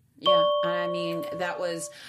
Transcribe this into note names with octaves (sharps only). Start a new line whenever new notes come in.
D5 C#6 G7